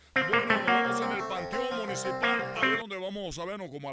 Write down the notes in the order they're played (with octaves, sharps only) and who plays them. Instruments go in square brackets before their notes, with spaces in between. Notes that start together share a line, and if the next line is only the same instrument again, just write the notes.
[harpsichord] F3 [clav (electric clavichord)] C4
[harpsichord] A#1 [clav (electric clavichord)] A#3
[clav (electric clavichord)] A3 [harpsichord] C4
[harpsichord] F#3 [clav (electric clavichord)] A#3
[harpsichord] C2
C4
A3
F2
C4
F3
C2
C4
[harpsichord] F3 [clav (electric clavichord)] A#3
[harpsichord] C2
A3
[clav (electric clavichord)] C4